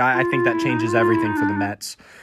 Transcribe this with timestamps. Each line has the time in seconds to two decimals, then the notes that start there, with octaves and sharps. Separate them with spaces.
0.14 F4
0.33 F4
0.50 E4
0.69 D#4
0.81 E4
0.87 F4
1.00 F4
1.13 E4
1.25 D#4
1.37 D4
1.49 D#4
1.56 D4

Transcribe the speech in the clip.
I, I think that changes everything for the Mets.